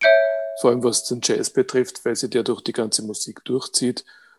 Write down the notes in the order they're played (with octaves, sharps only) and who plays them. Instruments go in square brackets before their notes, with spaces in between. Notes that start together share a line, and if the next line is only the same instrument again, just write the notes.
[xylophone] C#5 E5 G6 C#7 D7